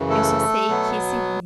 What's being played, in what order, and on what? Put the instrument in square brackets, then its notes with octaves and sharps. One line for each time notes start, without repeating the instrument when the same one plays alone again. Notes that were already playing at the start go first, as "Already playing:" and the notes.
Already playing: [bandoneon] F#2 C#3 E3
A3 A4
B2 F#3 B3